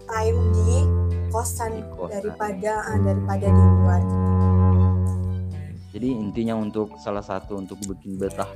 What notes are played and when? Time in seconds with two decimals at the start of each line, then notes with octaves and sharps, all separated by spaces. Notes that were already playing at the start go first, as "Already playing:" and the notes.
0.11 F2
2.88 G2
3.44 F#2
3.99 F#2